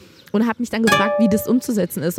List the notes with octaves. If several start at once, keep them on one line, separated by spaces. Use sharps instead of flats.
D5 G#5